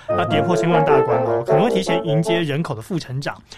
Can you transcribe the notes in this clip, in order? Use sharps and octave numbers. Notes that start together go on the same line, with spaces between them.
F2 D#5
D#3 A#3 C#4 F4
A2
F3 A#3 C#4
C2 A4
A#2 A3 C4 A4
A#2
F#3 A3 C4
C2
C3 F3 A3 C#4
A2
A3 C#4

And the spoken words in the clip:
要跌破千万大关了，可能会提前迎接人口的负成长。